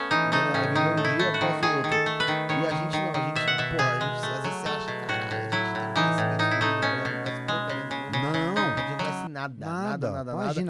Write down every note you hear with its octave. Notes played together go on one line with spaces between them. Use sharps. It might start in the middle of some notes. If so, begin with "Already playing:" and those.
Already playing: A3 B3 C#4
E3 D#4
A3 D#4
A2 C#4
D#3 D#4
A3
E4
A3
F#4
D#3
D#3 G#4
D#3
A4
A3
B4
D#3
D#3 C#5
D#3
D#3
D#3
B2 E5
F#5
B2 E5
B2 G#4
G#3
A3
F#3
A3
B2
A2 F#4
A2
F#3 E4
A2
E3 D#4
A2
A2 D#4
E4
A3 D#4
B2 C#4
B2
B2
G#3
C#3
C#3
C#3
C#3
C#3 D#4
C#3
F#3